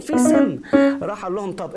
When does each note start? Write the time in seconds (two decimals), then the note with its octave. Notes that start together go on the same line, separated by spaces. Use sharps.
0.13 B3
0.25 D#4
0.34 C#4
0.73 C#4